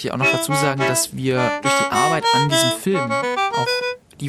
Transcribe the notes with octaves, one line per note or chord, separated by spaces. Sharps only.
G3 C#4 E4
C#4
G3 C#4 E4
D4
C#4
F#4
A#4
E4
C#4
C#4
B3
G4
A#4
B4
B4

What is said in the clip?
hier auch noch dazu sagen, dass wir durch die Arbeit an diesem Film auch die